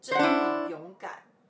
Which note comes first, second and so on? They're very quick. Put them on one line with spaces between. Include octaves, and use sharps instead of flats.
C5 F#5 D4 E4 C#4